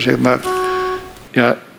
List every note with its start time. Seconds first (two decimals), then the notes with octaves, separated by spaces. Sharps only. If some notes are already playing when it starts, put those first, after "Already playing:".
0.44 F#4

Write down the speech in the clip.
Zeg maar, ja,